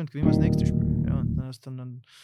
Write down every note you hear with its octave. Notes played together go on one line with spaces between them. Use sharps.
D1 D#2 A#2 D#3